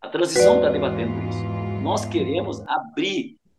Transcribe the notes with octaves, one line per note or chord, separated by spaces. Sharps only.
E2 G#2 F4 F#4 B4 D5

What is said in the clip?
A transição está debatendo isso. Nós queremos abrir